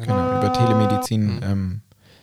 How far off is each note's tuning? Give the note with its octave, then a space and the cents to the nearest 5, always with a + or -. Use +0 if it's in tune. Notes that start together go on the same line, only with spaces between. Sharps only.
B3 +45